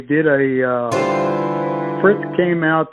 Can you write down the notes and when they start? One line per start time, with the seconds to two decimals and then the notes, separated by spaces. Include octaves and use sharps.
0.92 D3 E3 G3 F4 G4 C5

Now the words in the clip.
did a uh, Fritz came out